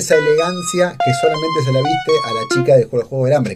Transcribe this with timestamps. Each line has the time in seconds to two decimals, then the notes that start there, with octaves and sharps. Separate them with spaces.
0.12 B4
0.38 D#6
1.00 F5
1.34 C6
1.85 F#5
2.09 C#6
2.51 F4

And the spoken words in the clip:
esa elegancia que solamente se la viste a la chica del juego, juego del hambre,